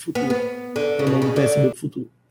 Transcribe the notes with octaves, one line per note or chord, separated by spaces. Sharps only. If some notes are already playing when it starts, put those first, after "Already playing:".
B3
B3
D3
C#3
B2
C#3
D3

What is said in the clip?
futuro, é o nome do PSB para o futuro.